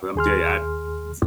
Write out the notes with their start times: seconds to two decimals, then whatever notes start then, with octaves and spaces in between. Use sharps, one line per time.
0.16 D#2 G#4 C6 F6